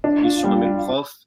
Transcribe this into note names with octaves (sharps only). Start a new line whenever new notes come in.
D4
F4
G3
F4